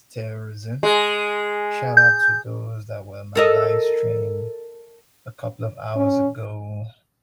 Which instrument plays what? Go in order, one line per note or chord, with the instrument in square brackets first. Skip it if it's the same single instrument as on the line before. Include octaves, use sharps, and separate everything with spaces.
[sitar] G#3
[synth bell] G6
[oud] A4 A#4 D#5
[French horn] C#4